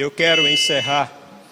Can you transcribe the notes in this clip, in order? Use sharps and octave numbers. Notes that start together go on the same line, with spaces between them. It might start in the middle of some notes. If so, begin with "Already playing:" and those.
C7
F#7
E7
F#7